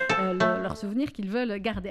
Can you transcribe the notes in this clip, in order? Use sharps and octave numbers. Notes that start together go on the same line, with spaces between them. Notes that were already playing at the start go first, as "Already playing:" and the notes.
Already playing: C5
A4
A3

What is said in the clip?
leurs souvenirs qu'ils veulent garder.